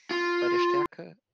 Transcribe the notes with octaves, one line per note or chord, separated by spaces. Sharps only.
F4